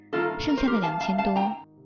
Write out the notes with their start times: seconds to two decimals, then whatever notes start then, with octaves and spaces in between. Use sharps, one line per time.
0.13 G2 D#3 A#3 F4 A4
0.49 A#4
0.57 C5
0.67 G4 A#4
0.83 F5 A5
1.01 F5 A5
1.18 F5 A5
1.36 G5 A#5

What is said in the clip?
剩下的两千多